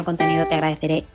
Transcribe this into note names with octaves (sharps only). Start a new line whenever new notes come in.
G4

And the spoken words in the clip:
el contenido te agradeceré